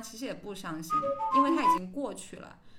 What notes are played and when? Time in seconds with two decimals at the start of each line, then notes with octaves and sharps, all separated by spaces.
0.90 D#6
1.02 C#5
1.19 A5
1.31 C6
1.48 E4
1.63 B5